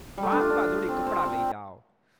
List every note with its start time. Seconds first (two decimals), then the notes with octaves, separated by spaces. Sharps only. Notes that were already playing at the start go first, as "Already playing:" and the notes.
0.18 G3
0.23 A3
0.32 D4
0.41 F4
0.50 D4
0.88 C4
1.07 C4
1.26 C4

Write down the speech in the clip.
પાંચ પાંચ જોડી કપડાં લઈ જાઓ,